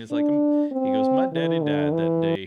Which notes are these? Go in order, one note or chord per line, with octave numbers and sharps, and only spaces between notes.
D4
C4
E3
D3
E3